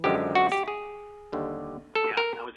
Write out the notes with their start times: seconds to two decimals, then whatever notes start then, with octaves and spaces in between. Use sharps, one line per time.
0.04 F#2 D3 F3 G#3 G4
0.35 F#4
0.52 G4
0.68 G#4
1.32 D#2 D3 G3
1.95 A4
2.17 A#4